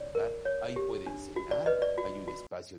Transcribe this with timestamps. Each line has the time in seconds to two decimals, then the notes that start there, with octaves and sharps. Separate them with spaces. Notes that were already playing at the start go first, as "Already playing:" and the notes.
Already playing: C#5 D5
0.15 A#4
0.45 C#5
0.76 G4
1.06 D4
1.36 F#4
1.51 D5
1.66 B4 D#5
1.82 D5
1.98 F#4
2.28 F#4